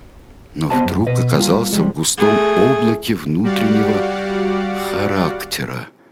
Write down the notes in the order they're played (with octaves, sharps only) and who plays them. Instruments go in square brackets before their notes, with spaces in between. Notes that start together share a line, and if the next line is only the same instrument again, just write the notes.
[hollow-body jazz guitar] B3 G4 C5 D#5 A5
F#2
B2 B4 D#5
G3 A#3 F4
F3 G3 G#3
[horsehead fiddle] A3 G#4
[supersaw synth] G3 F#4 G4 D5 F5 F#5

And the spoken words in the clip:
но вдруг оказался в густом облаке внутреннего характера.